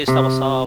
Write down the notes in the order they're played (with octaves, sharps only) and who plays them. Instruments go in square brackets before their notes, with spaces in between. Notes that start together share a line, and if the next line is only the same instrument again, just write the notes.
[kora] C3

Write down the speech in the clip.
estava só